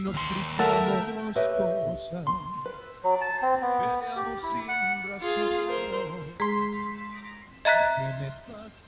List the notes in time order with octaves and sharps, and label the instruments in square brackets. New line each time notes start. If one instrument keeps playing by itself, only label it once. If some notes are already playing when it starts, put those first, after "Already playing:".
[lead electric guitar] D#2 C6
[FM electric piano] A3 A4 F#5 [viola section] A#4 E5 [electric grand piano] A5
[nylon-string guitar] G4 A4 B4 C#5 D#5 E5
[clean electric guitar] C6
B4
[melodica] F#3
A5
C4
B3
G4
E4
F#5
[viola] F4 G#4
A#4 C5
[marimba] G#3 G#4 A#5 [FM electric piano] C6 B6
[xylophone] D#5 E5 A#5 F#6 B6